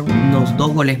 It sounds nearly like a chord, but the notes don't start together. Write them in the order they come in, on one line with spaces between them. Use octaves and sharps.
A3 F3 A#2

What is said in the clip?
unos dos goles